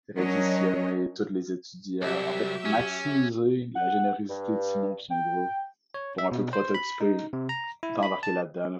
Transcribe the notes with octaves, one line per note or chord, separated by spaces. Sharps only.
F#3 C#4 D4 A#4 C#5 D#5
C2 F#3 G4 E5
C#4
F#5
G2
G5
C#5
E5
B2
C5
B5
D#4
C3
A#5
E4
B5
A5